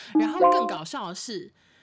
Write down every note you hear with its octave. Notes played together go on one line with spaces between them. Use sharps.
D#4
F#4 C5 F5 C6